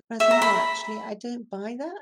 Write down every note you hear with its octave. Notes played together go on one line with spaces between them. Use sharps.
E5
A#5
B5